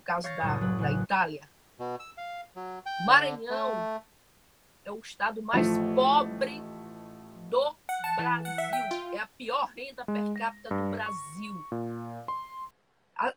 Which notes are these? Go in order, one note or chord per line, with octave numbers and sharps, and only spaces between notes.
C#5 F5 C#6 G6 A6 A#6
F#1 C2 A2 C#5 D#6
F#3 B4
A1 C#3 F#6
B2
E6
F5
F#3
G5
D3
A3
A1 F3 A3
F#5
A5
E3
F#5
E5
G5
F4
G#3
A#6
G2
C#6
A#2
C6